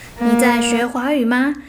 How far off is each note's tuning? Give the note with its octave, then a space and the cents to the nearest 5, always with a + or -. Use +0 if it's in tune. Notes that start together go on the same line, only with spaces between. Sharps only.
A#3 +25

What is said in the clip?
你在学华语吗？